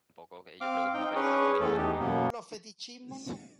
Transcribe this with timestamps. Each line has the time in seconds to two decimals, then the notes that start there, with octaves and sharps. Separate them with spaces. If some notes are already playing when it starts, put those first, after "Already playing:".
0.61 C4 F5 D6
0.94 D#4 G5
1.15 C#4 G#4 B4 C#5
1.60 E2 A3 A4
1.78 D#4 G4
2.00 F#2 B2 A#3 B3